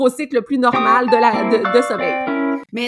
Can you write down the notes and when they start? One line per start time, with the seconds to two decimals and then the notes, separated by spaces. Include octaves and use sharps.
0.73 C4 G4 G5 C#6 D#6
1.08 A5
1.33 A#3 C4 E4
1.65 D5 F5 C#6 E6 F#6
1.98 C4 D5 G5
2.27 C#4 E4 A#4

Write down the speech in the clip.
au cycle plus normal de, la, de, sommeil. Mais